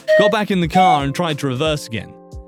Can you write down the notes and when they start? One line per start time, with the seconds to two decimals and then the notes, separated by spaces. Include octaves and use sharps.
0.08 D#5
0.74 F#5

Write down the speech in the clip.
Got back in the car and tried to reverse again.